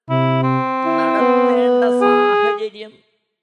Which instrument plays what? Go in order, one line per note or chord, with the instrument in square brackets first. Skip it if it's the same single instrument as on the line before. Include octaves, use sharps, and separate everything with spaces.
[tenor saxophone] C3 [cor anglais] E4
[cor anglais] C4
[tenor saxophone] E4
B3
[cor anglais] G#4